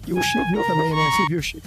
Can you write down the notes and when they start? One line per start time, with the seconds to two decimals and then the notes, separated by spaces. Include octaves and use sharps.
0.17 G#5
0.54 A#4 A#5
0.93 A#5 C#6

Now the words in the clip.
E o Chi viu também, né? Você viu o Chi?